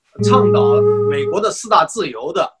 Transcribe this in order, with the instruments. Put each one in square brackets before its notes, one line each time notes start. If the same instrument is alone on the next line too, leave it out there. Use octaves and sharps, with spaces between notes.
[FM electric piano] A2 G3 [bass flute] G#4